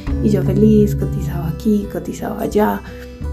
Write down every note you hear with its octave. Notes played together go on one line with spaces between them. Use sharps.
D2 C#3